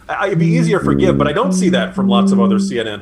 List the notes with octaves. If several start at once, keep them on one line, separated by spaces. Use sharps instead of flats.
E3
C#2
F#3
G3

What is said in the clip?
it'd be easier to forgive, but I don't see that from lots of other CNN